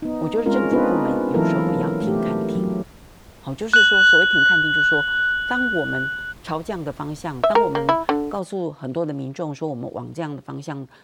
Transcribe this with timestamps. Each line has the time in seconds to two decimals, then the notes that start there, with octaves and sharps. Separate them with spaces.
0.02 B3 D#4
0.46 G#3 C4 C#4 F4 A#4
0.72 B3 C4 D4 D#4 F4 B4
1.34 E3 F#3 A#3 E4 A4 A#4
2.03 A3 G4
2.55 F#3
3.73 F#6 F#7
7.44 E5
7.55 A#4
7.75 A#3
7.89 E4
8.09 D3